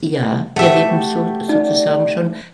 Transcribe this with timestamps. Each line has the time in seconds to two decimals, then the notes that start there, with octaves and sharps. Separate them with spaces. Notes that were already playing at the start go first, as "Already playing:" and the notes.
0.56 A3 F#4 G4 E5
1.49 D#4 D5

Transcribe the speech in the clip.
Ja, wir leben so, sozusagen schon